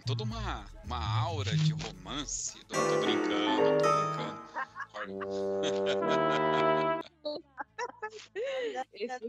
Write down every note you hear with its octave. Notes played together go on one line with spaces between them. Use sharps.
A#2
A#1
D1
D#2
A2
G2
D#3
F#1
E1
D#3 A3 D4 F4 G4 B4 C5 C#6
F3 F#3 D#4 F#4 A4
F2 A5 A6
D#3 C4 G#4 A#4 D5 A#5
E4 A4 D#5 E6
D#2
G2
D#2 E4